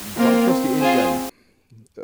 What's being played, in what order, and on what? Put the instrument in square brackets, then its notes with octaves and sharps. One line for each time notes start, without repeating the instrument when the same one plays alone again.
[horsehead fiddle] A#3 [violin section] C4 F4 A#4
[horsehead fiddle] C4
[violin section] F4 G#4 C5